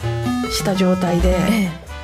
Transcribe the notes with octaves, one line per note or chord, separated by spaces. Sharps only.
A#2
B3
A4
D#3
F#3
E3
B1
F#3
C#7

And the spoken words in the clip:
した状態で、え